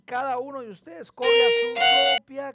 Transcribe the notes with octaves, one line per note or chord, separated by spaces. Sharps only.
A#4
F5 F#5